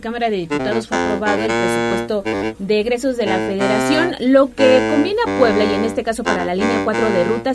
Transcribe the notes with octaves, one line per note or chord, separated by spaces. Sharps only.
D3
C3
A#2
F2
G2
A2
A#2
A2
G2
A2
A2
C3
A2
G2
F2
F2
G2
A#2